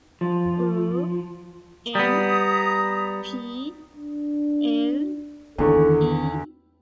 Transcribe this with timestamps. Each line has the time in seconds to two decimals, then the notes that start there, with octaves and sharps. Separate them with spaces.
0.21 F3
1.95 G3 B3 A#5 D#6
3.93 D4
5.58 E2 D3 D#3 A4 C#6